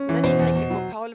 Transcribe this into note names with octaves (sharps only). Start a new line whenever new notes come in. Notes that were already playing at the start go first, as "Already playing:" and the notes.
Already playing: C#4
E3
B2 C5
E2
B2
F#3